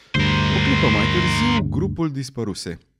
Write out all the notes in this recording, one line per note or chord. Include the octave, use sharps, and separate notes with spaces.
D2 G2 A#4 C5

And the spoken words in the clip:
O clipă mai târziu, grupul dispăruse.